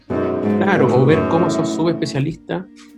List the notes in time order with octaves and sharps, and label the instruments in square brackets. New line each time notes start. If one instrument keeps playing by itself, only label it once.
[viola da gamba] F#2 [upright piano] B2 G#3 D#4
[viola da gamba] G#2
[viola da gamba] A2 [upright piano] D#3 G#3 B3 F#4
[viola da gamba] F#2
[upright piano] E3 A3 E4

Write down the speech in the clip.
Claro, o ver cómo esos subespecialistas,